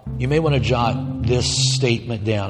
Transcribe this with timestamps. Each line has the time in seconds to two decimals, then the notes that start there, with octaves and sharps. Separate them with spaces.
0.06 C2 B2 A3
0.44 D2 C#3
0.81 F#2 C#3 B3
0.94 C4
1.06 C4
1.19 E2 C#3
1.57 C3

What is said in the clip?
you may want to jot this statement down.